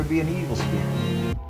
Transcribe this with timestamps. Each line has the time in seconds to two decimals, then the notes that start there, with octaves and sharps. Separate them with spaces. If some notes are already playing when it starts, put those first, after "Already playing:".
0.20 C#3
0.54 G#2 C#3 F3
0.91 F3 A#3 F4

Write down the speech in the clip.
it be an evil spirit.